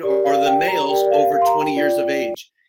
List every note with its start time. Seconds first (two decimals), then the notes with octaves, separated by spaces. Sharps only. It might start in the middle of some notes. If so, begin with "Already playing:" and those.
0.03 G4 A#4 D5
0.24 F5
0.46 G5
0.68 A#5
0.89 G4 A#4 D5 G5
1.06 D5
1.11 F5
1.32 F5
1.42 C6
1.46 A#5
1.61 G5
1.75 F4 D5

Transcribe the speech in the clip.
or the males over 20 years of age.